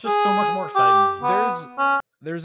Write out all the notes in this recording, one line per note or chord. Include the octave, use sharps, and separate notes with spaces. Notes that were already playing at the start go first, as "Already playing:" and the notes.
G#4
G4
B3
C#4